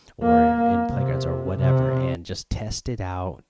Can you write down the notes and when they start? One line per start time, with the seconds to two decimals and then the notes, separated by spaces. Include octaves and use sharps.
0.23 A#3
0.92 C3
1.60 C3